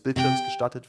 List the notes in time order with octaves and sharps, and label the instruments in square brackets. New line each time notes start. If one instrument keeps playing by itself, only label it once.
[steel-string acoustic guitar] C3 [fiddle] G5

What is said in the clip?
Bildschirms gestartet